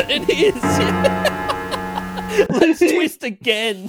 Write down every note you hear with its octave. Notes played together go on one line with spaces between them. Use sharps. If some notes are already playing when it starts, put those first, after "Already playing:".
Already playing: G2
F#2 D3 F3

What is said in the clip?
It is. Let's twist again.